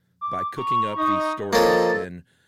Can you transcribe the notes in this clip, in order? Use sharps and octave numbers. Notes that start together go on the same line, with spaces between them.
D6
A#5 C#6
D#4 D#6
F3 A#3 C#4 A4 D#5 A6